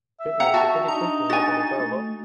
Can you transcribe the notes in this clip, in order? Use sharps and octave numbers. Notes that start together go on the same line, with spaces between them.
E5
F#5 G5 A#5
F#4 A5
D4 D#4 A#5
F#4 G#5 A6
A3